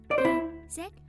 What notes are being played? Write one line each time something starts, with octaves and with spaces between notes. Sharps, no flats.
D5
C5
E4